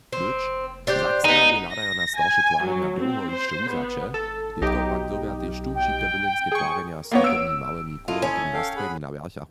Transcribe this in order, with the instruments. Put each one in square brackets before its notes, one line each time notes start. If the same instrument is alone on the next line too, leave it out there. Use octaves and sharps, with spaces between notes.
[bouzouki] C4
D4 G4 C5
[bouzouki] A#3 B3 [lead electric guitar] D#4
[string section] A#6
G#5
F#3
C4
C5
B3
[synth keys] A4
B1 D#4 G4
[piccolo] G5
[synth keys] G#4 C#6
[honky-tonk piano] A#3 B3 C#5
E6 D7
[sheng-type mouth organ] E4 A4 D#5 [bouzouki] F4
[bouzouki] C#4
[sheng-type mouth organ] A4 F5 G5
G#4 F#5 B5